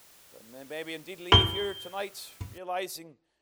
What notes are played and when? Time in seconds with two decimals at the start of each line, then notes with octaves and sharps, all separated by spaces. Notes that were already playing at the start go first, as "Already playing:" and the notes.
1.32 G7